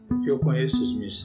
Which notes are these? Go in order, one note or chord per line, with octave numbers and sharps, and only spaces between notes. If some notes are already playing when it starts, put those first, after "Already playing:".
B3
D#3
B3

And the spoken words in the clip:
Porque eu conheço as minhas